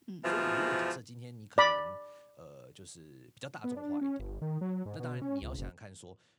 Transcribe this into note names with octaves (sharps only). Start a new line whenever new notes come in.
G#2 B2 E3 F3
D5 B5
B3
D4
C#4
G1
D#3
F#3
G#2
B2
C#4
C#2
F#1